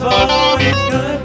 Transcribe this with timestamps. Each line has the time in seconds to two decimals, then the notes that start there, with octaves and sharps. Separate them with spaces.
0.11 G3
0.29 D4
0.60 C#3
0.73 C#5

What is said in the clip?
always gonna